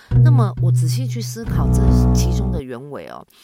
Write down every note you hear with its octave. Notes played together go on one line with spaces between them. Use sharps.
B2 A#3
B2
D#1 B1 D#3
F3 B3